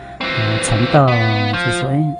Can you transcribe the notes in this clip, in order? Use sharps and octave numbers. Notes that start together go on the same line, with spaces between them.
E3 C4
B3
F3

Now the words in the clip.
呃，传道就说，哎，